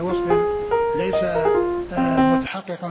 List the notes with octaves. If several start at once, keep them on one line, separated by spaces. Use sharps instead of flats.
F4
G#4
A#4
D#5
A#4
G#4
F4
C4
C4